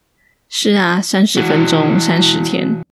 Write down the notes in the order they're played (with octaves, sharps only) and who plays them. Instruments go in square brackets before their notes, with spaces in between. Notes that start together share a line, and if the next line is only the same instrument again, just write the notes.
[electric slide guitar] E3 F#4